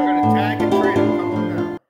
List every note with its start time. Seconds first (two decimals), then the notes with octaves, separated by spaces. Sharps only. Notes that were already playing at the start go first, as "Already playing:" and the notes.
Already playing: B3 D4
0.23 A2 E3
0.59 B2 D4 F4
0.71 E4 G4
0.83 E4 G4
0.96 A2 E3 D4 F4
1.32 A2 F3
1.58 F4